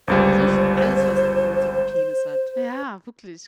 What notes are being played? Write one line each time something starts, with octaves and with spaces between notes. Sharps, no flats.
G1 C#2 G3 C5